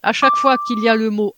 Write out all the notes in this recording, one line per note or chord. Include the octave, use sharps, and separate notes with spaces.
D6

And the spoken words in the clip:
à chaque fois qu'il y a le mot